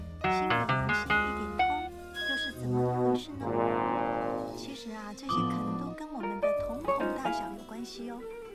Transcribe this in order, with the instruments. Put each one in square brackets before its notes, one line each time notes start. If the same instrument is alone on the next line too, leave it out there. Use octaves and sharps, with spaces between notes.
[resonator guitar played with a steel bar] F#3
A#2
C3
G#3
G#3
F#5
[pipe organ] G#6
B2
[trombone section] G#1 A#2
[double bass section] A2 F3 B3 [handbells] D6 D#6
[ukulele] F4 A#4
D5 D#5
G#4 C#5
C#4 D#4 F4 C5
E4 G#4 F5 G#5